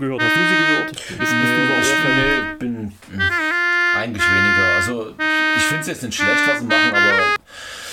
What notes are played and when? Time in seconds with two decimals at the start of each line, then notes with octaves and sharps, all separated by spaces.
0.19 D#4
1.20 D#4
3.19 G4
3.30 F4
3.40 D#4
3.51 F4
4.20 F4
5.19 D#4
6.20 D4
6.70 D#4
6.94 F4
7.11 A#4
7.19 G#4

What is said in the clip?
gehört? Hast du sie gehört? Bist, nee, bist du so ich bin, nee, bin eigentlich weniger. Also ich finde es jetzt nicht schlecht, was sie machen, aber